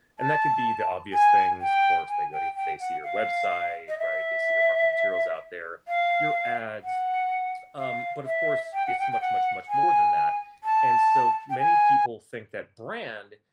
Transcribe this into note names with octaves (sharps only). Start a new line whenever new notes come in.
A5
G#5
G5
G#5
G5
G5
F#5
F5
D#5
E5
F5
F#5
F5
E5
G5
F#5
G5
G5
F#5
G#5
A5
G5
G#5